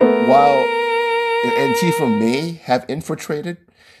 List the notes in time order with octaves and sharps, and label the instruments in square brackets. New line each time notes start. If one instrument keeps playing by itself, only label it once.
[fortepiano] A3 B3 [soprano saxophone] A#4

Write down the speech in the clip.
while Antifa may have infiltrated,